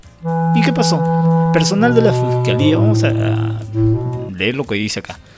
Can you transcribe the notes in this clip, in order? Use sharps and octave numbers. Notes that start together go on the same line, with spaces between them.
E3
E3
E3
E3
B2
G#2
A2
A2
B2